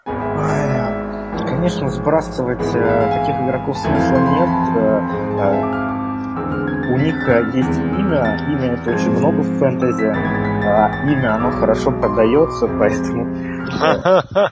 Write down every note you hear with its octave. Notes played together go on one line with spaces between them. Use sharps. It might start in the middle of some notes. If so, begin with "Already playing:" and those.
G#1 G#2 G#3 B3 G#5
E5
D5
E5
E5
E5
A1 G#2 F3
G#2 E3 G#3 B3
F5
E5
F5
G#5
A5
F2 E3 A3 C4 G#5
F5
C6
B5
A5
B5
A5
G#2 G#3 C4
A5
G#5
F5
E5
D6
F6
D6
E2 D3 G#3 C4 E6
F6
G#6
A6
B6
A6
A6
E6
F6
E2 C3 G#3
E6
F6
A6
G#2 F3 G#3 C4 G#6
E6
B6
A1 G#2 E3 B3 A6
G#6
A6
B6
A6
A6
A6
G#6
A6
E6
B1 B2 G#3 D6
C6
D6
B5
D6
F2 C3 G#3 C4
F6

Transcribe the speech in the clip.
Конечно, сбрасывать э, таких игроков смысла нет. Э, э, у них есть имя, имя это очень много в фэнтези, а имя оно хорошо продается, поэтому...